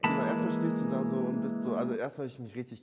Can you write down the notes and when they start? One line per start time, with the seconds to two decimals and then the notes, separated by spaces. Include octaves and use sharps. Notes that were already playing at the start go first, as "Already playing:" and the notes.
0.04 E3 G#3 A#3 A5 B5